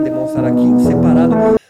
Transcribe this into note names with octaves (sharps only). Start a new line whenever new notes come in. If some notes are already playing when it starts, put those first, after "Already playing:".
Already playing: D#4
B2
E2
A3